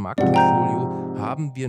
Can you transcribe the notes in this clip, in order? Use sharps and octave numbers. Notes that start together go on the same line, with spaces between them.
G#2 C3 F3 D5 F#5
G5 A#5 G6